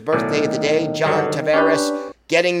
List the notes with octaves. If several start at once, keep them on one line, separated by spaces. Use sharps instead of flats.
B1 A2 D#3 D5
G2 D3 F#3
C#4 D4 G4 B4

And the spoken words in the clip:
birthday of the day, John Tavares getting